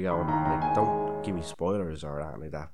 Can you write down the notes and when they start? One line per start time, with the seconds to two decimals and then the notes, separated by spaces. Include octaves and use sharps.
0.11 D#2 B5
0.28 D#2 A#5
0.45 D#2 A#5
0.62 D#2 G#5
0.79 G#3 G#5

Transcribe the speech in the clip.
Going like, don't give me spoilers or anything like that.